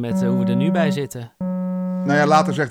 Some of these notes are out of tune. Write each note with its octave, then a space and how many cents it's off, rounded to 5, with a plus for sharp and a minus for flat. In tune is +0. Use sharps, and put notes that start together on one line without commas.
F#3 +35
F#3 -15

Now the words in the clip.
met uh, hoe we er nu bij zitten. Nou ja, later zegt